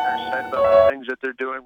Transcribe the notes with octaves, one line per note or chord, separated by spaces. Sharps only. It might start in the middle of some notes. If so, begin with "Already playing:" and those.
Already playing: F#5 A5
C#5
E5
C#5